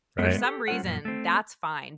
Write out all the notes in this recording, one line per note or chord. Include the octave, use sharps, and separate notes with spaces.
G#3 A3 B3
G4 A4
G3 C#4 F4 A4 C5 F#5
F#2 A#2 F3
A3 C4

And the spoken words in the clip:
For some reason, that's fine.